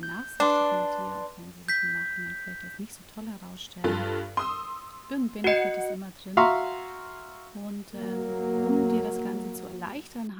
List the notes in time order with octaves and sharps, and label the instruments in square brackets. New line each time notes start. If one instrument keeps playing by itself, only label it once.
[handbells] G6
[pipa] D4 [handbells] B4 D5 C6
[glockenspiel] G6 B6
[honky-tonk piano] G2 F4 A4
C6 D#6 E6
[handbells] F#4 D#5 [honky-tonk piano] F#5 C#7
[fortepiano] F#4 E5 F5 A#5 C6 C#6
[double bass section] F#3 A#3